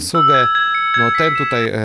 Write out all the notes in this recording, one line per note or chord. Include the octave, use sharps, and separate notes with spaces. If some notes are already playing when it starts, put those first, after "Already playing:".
E6
G#6
G#6
C#7
G#6
B6
E7